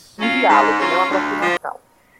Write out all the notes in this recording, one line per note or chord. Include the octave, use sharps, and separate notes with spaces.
F#3 C#4 F4
G#2
F#3 C#4 F4
D2
D3 F3